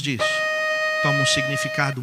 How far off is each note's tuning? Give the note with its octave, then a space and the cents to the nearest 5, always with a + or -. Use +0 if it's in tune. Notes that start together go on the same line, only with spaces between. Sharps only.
D#5 +0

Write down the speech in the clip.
disso, toma um significado